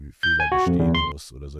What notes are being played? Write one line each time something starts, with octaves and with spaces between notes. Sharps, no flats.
G6
G#5
F#4
F2
E2
C6